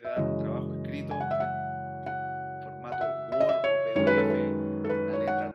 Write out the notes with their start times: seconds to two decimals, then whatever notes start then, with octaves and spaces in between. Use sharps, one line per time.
0.05 E5
0.16 F#2 C#3 E3 G#3 D#5
1.11 G#5
1.20 F#5
1.31 E5
1.40 F#5
2.06 F#5
2.92 F#5
3.01 E5
3.32 E5
3.40 D#5
3.49 E5
3.64 C#5
3.95 F#2 D#3 G#3 C#4 C#5
4.07 B4
4.18 A4
4.30 B4
4.84 A4
4.89 B4
5.13 C#5
5.28 F#5